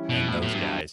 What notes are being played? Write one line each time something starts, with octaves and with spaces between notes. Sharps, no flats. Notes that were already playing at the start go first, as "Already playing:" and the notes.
Already playing: E3 G3 C#4 E4
B2
A2 F#3 B3 E4
A2
G2